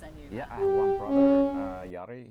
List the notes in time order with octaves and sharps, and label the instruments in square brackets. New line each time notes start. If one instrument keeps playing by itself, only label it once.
[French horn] G4
C#4